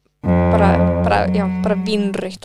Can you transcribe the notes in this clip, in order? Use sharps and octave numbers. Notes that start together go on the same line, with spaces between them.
F2
F#3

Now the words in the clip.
bara, bara, já, bara vínrautt